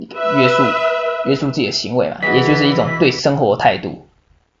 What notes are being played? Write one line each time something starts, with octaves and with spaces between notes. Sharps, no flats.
B4 E5
E3 F#4 G#4 B4 D#5 B6